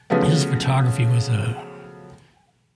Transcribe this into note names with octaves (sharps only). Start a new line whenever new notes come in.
C#3 F3 F#3 A3 B3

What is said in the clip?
his photography was a